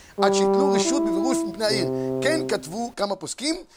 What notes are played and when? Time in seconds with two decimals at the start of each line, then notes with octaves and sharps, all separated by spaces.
0.19 G3
0.85 E4
1.70 C3